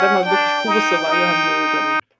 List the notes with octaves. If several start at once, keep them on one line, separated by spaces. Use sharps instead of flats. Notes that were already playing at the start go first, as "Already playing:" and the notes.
Already playing: C#4 F#5
D4 G5
D#4
D#4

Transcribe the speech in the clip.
wenn man wirklich pures Survival haben will, dann.